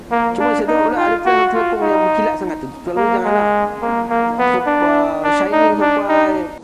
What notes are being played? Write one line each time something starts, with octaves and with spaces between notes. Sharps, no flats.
A#3
D4
D#4
F4
F#4
F4
D#4
A#3
G#3
A#3
A#3
B3
D4
D4
D#4
D4
D#4